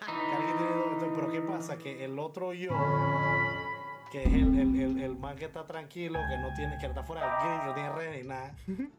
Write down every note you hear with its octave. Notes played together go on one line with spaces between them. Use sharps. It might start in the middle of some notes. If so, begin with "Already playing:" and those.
E3 D#4
F2 A2 D3 C4 C#4 B5
C4
C#2 G5 G#5 G#6
D#5 E5 G5 A#5 B5 D6